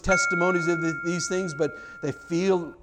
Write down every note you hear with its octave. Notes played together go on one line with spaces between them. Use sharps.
F6 C#7